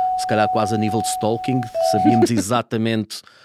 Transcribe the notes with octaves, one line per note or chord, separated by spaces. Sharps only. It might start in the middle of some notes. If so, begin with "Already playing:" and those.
Already playing: F#5
E5
F#5